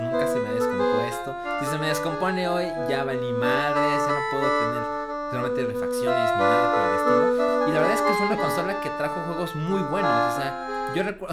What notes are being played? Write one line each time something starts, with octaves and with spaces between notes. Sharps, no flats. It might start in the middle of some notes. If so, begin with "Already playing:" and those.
Already playing: E4
B3 C5
B4
B3
A4
B4
G#4 C5
F4
D4 F5
A4
D4
B4
G#4 G#5
E4
B3
B3
D4 A5
A4 B5
A4 B5
D4 B5
A4
D4
B3
B3
F4 E5
D4 B4
A4 B4
B3 A4
D4 E5
G#5
G#4
B5
G#4 C6
D4 B5
D4 A5
A4
A4
D4
F4 G#5
C4
G#4